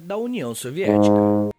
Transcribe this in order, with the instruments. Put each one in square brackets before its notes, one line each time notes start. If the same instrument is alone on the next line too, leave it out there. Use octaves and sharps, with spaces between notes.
[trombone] G#2